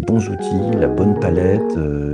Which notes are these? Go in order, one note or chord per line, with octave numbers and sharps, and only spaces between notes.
F4
F#4
G4
G3 F#4 G#4
B3 F4 G4
A4
D#4 F#4 G#4
A#2 F#4 G#4
D3 G#4 A#4
F#3 G4 A4
A#3 G#4 A#4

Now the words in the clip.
bons outils, la bonne palette